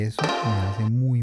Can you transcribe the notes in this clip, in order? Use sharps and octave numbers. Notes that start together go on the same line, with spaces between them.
G4
D4
F4